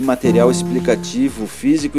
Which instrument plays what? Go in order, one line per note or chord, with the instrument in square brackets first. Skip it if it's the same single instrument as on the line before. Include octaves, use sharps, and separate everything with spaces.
[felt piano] F3